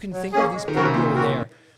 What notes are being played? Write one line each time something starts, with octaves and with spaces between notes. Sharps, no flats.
F#3
A#3 C#4 G#4
G#3
D#3
C#3 C4 F#4 A#4
C3
A#2 G#3
C4 F#4 A#4